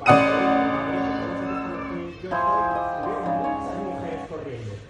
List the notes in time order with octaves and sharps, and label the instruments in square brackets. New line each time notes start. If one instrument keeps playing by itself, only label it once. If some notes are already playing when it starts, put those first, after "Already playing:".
[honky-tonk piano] A1 D5 F#5 D#6 D#7
[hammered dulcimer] F3 E4 G#4 C5
G4 D#5
D3
G#2 C#3
C#5
F#4